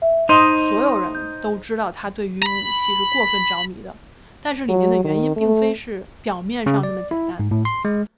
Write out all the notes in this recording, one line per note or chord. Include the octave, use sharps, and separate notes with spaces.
E5
D#4 C5 D#5 C6
G6
A#5 B5
F#3
D#3
A3
C#3
D5
E4
G#2
A2
C6
G#3